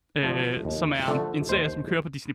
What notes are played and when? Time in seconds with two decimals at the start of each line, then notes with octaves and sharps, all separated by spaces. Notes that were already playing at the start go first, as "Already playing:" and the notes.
0.22 D3 F3 A3
0.65 D#2
1.08 D3 F3 A3
1.49 D#2 C5